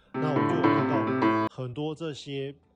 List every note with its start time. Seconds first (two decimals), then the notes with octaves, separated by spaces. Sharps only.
0.14 C3
0.36 A2 D3
0.50 C3 F3
0.63 A2 D3
0.78 C3
0.93 A2
1.07 C3
1.22 A2